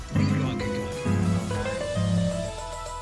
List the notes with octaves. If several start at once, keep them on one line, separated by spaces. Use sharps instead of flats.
G2 D3 G#3 B3 C4
C4
F4
B4
G2 F3 G#3 B3
B4
C5
D5
G#2 F3 D#5
D5